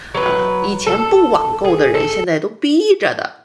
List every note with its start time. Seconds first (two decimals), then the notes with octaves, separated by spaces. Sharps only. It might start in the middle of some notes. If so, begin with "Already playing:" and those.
0.14 F#3 B4
0.87 A4
1.65 G#4
1.95 A4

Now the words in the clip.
呃，以前不网购的人，现在都逼着的。